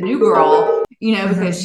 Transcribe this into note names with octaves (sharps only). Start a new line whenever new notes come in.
F#4
A4
D4 G4 C#5 D#5 A#5 E6
A4 B4 D#5 G#5
A#4